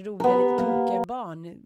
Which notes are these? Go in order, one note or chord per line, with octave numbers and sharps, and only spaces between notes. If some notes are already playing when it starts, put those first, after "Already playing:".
B3 A#4
A#3